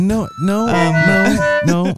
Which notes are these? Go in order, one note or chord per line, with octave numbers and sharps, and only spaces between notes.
E6
E4 A#4 E5 F5
E5 A#5 F#6
D5 B5 F#6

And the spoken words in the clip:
No, no, Um, no, no.